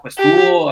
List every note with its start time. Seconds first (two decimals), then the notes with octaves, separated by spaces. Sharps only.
0.19 G4